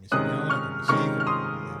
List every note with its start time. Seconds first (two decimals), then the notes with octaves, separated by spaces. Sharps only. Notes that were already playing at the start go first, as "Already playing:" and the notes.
0.11 C3 D#3 G#3 C#4 D#6 F#6
0.50 C#6 F6
0.88 C3 D#3 G#3 C#4 C#6 F6
1.20 F6
1.27 C6 D#6